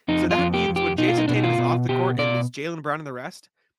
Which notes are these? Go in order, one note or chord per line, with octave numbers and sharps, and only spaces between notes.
F2 D#4
F4
F2
G4
F2
G4
B2 D#4
F4
D#4
B2 D4
D#4
F4
B2
B2 G4
B2 D5